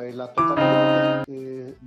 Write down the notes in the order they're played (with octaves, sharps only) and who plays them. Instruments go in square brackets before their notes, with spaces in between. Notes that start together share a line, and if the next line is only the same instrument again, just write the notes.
[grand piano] E3 D6
[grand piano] C#3 C4 [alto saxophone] D#4